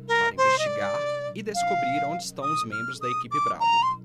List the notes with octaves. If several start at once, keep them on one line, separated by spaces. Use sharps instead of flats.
A#4
C5
D#5
D5
F5
D#6
F6
D#6
D6
A#5
C6